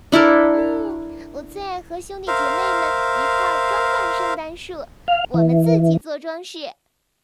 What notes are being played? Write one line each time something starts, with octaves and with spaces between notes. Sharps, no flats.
D4 E4 A4 A#4
A#4 C5 E5 F5
F5
E3